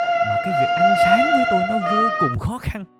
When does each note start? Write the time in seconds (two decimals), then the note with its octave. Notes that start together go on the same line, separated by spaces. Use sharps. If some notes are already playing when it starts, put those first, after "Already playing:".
Already playing: F5
0.50 F5
1.83 D#5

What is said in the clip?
mà cái việc ăn sáng với tôi nó vô cùng khó khăn.